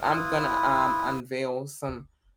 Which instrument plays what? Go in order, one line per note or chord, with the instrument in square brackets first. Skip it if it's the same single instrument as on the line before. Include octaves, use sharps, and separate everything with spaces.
[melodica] E4 F4 B4 D#6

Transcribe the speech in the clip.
I'm to um, unveil some